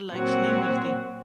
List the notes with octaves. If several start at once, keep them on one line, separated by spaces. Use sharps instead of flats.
A#2 F#3 C4 F#4